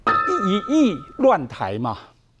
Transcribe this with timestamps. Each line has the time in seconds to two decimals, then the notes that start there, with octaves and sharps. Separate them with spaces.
0.07 D#6 E6 A6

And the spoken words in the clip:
以夷乱台嘛，